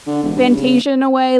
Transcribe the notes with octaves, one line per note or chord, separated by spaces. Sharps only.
D3
E1
G2
C#3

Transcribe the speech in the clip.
Fantasia in a way.